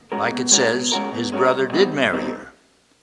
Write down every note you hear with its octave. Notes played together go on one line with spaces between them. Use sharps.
G#3 C#4 F#4 A#4
B2
G#3 C#4 F#4 A#4
B2
G#3 C#4 F#4 A#4
B2
G#3 C#4 F#4 A#4
C2
B2 G3 C4 D#4
C2
B2 G3 C4 D#4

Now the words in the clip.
like it says, his brother did marry her.